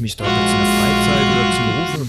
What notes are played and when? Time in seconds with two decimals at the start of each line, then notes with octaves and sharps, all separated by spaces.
0.21 A#1 G#3 F4 F#4